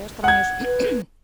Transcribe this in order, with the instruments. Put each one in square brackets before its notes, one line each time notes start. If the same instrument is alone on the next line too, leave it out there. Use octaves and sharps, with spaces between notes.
[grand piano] F#5 G#6
[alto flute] B4